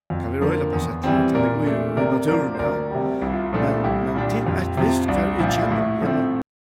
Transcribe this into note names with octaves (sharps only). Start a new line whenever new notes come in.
F2
D3 F3 A#3
E2
E3 G3 C4
A#2 A#4 D5
A3 D4
C3 A#4 D5
F3 A#3 D4 A#4 D5
C5
D2 A#4 D5
C3 G3
C2 E4
F4
E4
A#2 F3 A3 D4
C2 E4 G4
A#2 G3 D4
F2
C3 F3
C2 D4
A#2 F3 E4
F4
E4
A2 E4
F3 A3 C4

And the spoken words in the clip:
kan vi røyla på det ligger i, i naturen, ja. Men, men til et visst hver vi kjenner, ja, men